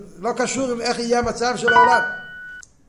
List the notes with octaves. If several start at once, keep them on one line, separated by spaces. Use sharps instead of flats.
F#6
B5
A#5
F#6